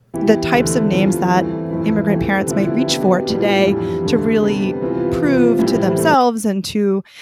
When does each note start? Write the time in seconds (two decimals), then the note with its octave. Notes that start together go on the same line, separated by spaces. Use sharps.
0.14 E3 B3 E4 G4
0.53 E2 D3 A3 C4
0.92 G2 E3 B3 F4
1.31 E3 A3 C4 E4
1.70 F2 E3 A3 E4
2.09 E3 A3 C4 G4
2.47 D3 F3 B3 E4 G4
2.87 B2 B3 D4 G4
3.25 A2 G3 D4 F4
3.64 F2 E3 G3
4.04 G2 D3 A3 D4
4.42 C3 G3 B3
4.81 C3 E3 B3 F4
5.20 C3 F3 B3 F4
5.59 A2 E3 G3 C4 E4
5.98 F3 A3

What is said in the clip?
the types of names that immigrant parents might reach for today to really prove to themselves and to